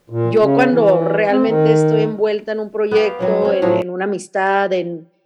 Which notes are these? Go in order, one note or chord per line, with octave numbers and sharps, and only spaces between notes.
A#2
C#3
E3
C4
D#3
B3 G4 F5
F#3 G3 C#4
C4 C#4
A2 F3 F#3 A3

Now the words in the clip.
yo cuando realmente estoy envuelta en un proyecto, en, en una amistad, en,